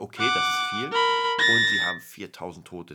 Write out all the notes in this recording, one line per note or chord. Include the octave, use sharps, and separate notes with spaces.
F#5 D6
A#4 B5
A6 A#6